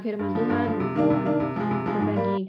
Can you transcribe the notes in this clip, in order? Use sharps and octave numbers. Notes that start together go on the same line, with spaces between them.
G2
D3 F3
G2
D3 F3
C3
D#3 A#3 D4
C3
D#3 A#3 D4
C3
F3 G#3
C3
F3 G#3
G#2
G3 A#3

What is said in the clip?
firman Tuhan maupun berbagi